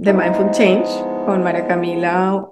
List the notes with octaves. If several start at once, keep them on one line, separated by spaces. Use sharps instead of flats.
F3 G#3 B3 D#4 E4